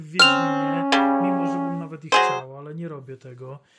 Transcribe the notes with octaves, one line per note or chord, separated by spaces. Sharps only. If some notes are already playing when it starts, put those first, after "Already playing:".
C4 C#4 F6 F7
C#3 G3
F#3 G#4 C5